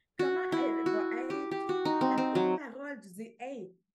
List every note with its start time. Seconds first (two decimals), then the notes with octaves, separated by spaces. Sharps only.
0.19 F#4
0.52 E4
0.86 F#4
1.30 G4
1.51 G4
1.69 F#4
1.85 D#4
2.01 C4
2.18 C4
2.35 F#3